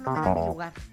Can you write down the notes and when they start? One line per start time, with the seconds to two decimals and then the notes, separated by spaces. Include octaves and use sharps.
0.07 C3
0.16 D#3
0.26 F#2
0.36 E2